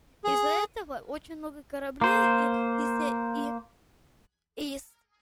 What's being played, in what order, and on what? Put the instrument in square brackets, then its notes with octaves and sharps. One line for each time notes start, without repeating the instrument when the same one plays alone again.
[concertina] G#4
[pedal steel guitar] A#3 C5